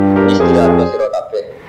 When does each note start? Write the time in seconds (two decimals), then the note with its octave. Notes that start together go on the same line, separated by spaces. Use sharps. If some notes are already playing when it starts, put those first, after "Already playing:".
Already playing: G2 F4 G4
0.16 G4 A#4
0.40 F2 G#4 C5
0.64 G#4 C5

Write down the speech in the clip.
ngistirahatno sira kabeh